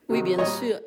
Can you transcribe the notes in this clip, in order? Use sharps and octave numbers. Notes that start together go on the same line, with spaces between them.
C3 D#3 F#3
A#2 G3 C#5 D#5